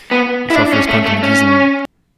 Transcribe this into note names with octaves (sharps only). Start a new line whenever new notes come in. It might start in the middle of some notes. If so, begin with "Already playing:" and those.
B3
E4
D4
C#4
A3
A3
C#4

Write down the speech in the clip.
Ich hoffe, ich konnte mit diesem